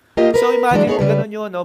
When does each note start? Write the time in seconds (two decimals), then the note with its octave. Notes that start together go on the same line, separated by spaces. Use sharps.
0.17 A#3 F4 G4 D#5
0.34 A#4 B4
0.71 E3 F#3 G#3 D4
0.87 B3 D#4 G#4 B4 C#5
0.99 C#3 G3 B4